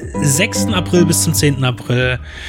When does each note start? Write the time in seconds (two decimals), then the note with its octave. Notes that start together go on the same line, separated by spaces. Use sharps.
0.14 G2 B4
0.35 B4
0.55 G2 C5
0.75 D5
0.96 G2 D#5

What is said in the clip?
6. April bis zum 10. April.